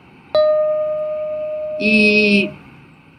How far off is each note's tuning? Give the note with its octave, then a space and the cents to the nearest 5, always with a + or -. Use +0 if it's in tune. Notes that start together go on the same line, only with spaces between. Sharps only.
D#5 -25